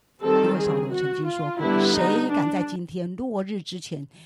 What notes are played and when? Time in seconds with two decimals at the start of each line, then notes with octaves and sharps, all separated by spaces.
0.22 D#3 G3 C4 A4
0.56 G#4
0.92 F#4
1.26 F4
1.61 D3 G3 B3 E4
1.95 D#4
2.29 D4